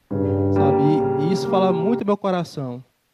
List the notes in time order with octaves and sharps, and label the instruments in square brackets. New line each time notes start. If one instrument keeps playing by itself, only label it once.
[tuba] G2 [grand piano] C#3
[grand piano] G3 A#3
C#3
G3 A#3